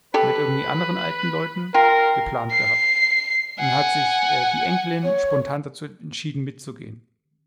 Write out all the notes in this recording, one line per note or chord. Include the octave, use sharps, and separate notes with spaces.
G4 A4 B4
F4 A#4 G5 C6
C7
F#5 G#5
C#5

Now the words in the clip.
mit irgendwie anderen alten Leuten geplant gehabt. Und hat sich äh, die Enkelin spontan dazu entschieden, mitzugehen.